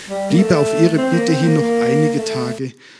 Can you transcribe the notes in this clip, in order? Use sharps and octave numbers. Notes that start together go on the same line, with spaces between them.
G3
A#3
A3
C4
A#3
C4
A#3
A#3
A3